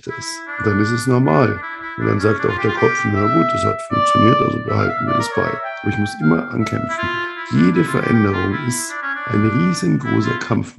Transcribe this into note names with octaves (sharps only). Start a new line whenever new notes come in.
E4
D4
D4
D4
E4
E4
D4
C#4
D4
F4
G4
F4
G4
E5
D5
E5
F5
E5
D5
A#4
C#5
E5
G5
F5
E5
E4
F4
E4
D4
E4
F4
G4
G4
G4
F4
E4
D4
C#4
D4
E4
F4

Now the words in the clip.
das. Und dann ist es normal. Und dann sagt auch der Kopf, na gut, das hat funktioniert, also behalten wir das bei. Aber ich muss immer ankämpfen. Jede Veränderung ist ein riesengroßer Kampf